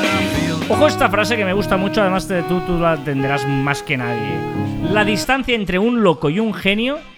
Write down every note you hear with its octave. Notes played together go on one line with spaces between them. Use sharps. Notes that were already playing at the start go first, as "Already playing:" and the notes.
Already playing: D#4
F#2 A#2
F#2
F#2
G#2 F#4
D#4
A#2 D#3 D#4
F#4
G#4
G#4
C#3
A#2 D#3
G#2 C#3
A#2 D#3 D#4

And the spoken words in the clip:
Ojo esta frase que me gusta mucho, además de tú, tú la entenderás más que nadie. La distancia entre un loco y un genio